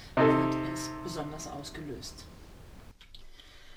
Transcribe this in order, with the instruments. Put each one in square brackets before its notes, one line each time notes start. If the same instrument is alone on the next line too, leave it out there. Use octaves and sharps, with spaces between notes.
[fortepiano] C3 D#4 A4